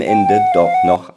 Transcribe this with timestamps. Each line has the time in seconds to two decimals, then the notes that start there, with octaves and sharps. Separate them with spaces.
0.07 G5
0.25 G5
0.29 F#5
0.52 F5
0.65 F5
0.74 F#5